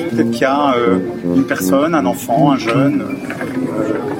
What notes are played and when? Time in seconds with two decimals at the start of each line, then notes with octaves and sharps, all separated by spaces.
0.11 A#2
0.86 F#2
1.24 F2
1.61 F#2
1.98 F#2
2.36 D#3
2.74 C#3